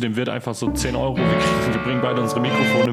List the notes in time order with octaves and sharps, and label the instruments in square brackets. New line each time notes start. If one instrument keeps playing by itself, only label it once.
[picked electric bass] C2 D4
[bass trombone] D2 [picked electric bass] E3 F#3 [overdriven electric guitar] D#4 C#5
[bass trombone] D3
[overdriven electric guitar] A2 [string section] C5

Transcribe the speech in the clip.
dem Wirt einfach so 10 Euro, wir, kriegen, wir bringen beide unsere Mikrofone